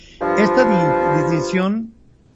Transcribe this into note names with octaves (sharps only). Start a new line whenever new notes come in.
G2 F3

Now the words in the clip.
Esta distinción